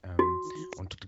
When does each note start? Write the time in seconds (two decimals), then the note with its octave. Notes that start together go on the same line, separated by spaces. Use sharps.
0.19 F#4